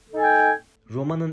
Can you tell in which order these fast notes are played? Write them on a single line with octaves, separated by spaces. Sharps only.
A4 D#4 G#5 G5